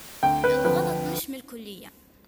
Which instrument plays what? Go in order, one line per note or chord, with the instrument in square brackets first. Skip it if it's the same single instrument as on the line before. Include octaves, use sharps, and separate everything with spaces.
[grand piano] D2 G5
B4
D3 F3 B4